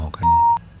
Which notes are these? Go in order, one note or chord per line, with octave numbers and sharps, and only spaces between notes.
A#5